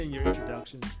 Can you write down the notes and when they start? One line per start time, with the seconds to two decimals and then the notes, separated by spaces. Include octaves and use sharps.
0.12 G#4
0.24 F#2 D#4 F#4
0.36 F#4
0.40 E4 G#4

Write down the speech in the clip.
in your introduction,